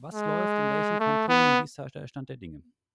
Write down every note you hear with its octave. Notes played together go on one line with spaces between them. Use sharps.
G#3
A3
B3